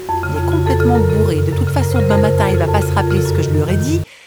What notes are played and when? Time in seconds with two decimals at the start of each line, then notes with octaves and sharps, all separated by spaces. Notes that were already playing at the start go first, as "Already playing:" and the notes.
Already playing: F#4
0.09 F2
0.23 C#3
0.37 F2 F4
0.52 C#3 F#4
0.66 F2 A4
0.80 C#3 A4
0.95 F#2 A#4
1.09 C#3 A4
1.24 F#2
1.39 C#3
1.53 F#2
1.67 C#3
1.81 F#2 A#4
1.91 C5
1.96 C#3 A#4
2.09 F2 C5
2.18 A#4
2.24 C#3
2.39 F2 A#4
2.49 A4
2.54 C#3 F#4
2.68 F2
2.82 C#3
2.97 F2 F4
3.07 A#4
3.11 C#3
3.17 A4
3.25 F#2 F#4
3.41 D#3
3.54 F#2
3.70 D#3